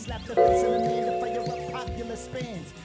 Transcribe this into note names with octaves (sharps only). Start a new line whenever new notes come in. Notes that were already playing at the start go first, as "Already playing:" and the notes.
F#4 A4 B4 C#5 F5